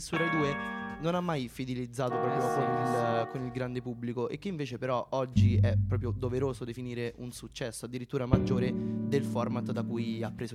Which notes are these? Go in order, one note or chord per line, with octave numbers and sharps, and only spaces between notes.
G3 A#3 C#5
D#3 A#3 F#4
G#1 G2 G3 A3
A2 F#3 G3 D4